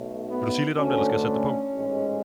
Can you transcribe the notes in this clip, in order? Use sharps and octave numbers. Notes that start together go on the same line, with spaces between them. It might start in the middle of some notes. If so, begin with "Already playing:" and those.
Already playing: B1 B2 A3
B3
D2 D3 A3 C#4
C#4
A1 G#2 G#3